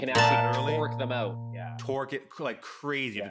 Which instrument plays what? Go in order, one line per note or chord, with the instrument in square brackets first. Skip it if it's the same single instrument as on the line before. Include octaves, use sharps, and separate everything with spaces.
[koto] A#2 A5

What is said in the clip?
can actually laterally torque them out. Yeah, torque it like crazy Yeah.